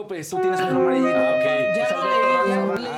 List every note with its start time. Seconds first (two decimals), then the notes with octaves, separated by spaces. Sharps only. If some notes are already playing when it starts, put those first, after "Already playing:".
0.34 F#4
0.68 C4
1.03 D#5
2.02 C5
2.42 G3